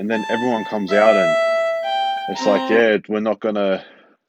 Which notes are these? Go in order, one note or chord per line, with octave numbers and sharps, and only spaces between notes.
A5
E5
G5
C4 A#5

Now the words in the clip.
And then everyone comes out and it's like, yeah, we're not gonna